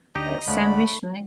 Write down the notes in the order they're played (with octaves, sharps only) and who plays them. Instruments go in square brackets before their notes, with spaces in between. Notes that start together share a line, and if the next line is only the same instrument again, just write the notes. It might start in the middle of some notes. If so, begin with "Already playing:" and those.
[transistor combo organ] D2 D3 [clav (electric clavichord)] D#4 G4 [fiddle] D#5 A#5
[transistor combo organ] D2 D5 F#5 [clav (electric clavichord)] C#3 F3 [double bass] A3 [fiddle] B5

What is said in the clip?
uh, sandwich, é?